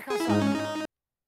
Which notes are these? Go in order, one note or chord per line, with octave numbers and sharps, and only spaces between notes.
G#4
E4
G#2 D#4
C#4
D#4